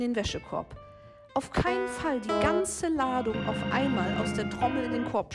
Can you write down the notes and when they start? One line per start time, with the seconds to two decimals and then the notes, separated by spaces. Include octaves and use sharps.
1.67 B3
2.29 G#3 E4
3.02 F2 G#3 E4 F5
3.34 E2 G2 C#3 C5 A#5
4.61 G#2 B3 D#4 E4 C5